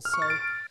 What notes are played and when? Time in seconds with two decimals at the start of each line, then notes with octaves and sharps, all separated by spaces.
0.05 F6
0.14 C#6
0.22 A6
0.30 D7